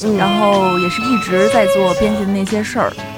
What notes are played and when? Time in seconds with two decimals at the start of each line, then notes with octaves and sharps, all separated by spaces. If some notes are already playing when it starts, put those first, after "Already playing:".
0.16 F4
0.62 E6
1.30 C#5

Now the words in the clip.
然后也是一直在做编辑的那些事儿